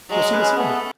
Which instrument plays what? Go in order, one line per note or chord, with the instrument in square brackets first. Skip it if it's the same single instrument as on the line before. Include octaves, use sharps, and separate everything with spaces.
[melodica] F#3 [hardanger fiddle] G#3
[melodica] C#4 G#4 B4
[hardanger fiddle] A3 [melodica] B3